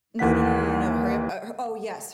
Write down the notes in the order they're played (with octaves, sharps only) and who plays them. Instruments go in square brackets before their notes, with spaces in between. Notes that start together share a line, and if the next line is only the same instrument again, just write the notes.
[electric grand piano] D#2 E3 F#5 B6